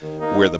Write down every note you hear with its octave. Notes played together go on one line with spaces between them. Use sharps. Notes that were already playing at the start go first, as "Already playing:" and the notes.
Already playing: D#2 D#3
A#3 D#4